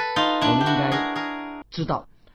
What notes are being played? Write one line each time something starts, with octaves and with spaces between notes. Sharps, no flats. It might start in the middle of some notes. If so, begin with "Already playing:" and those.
Already playing: A4 B4
D#4 F4
D4 E4
G4
E4 F#4
G#4 A#4
G#4 A#4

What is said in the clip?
我们应该知道，